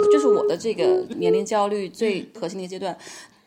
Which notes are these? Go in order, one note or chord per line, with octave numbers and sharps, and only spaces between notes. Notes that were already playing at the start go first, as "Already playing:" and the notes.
Already playing: G#4
F#4
A4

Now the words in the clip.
这是我的这个年龄焦虑最核心的一个阶段。